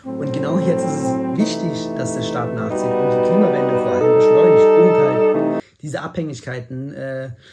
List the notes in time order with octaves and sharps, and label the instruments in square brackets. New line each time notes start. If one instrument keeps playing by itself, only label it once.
[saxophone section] A2 F#3 C4
C3 E3 A3 D#4
G3 B3 D#4 F#4 B4
G3 D#4 A4
C3 E3 A3 D#4